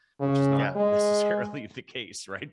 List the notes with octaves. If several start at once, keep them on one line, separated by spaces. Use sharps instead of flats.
C#3
G#3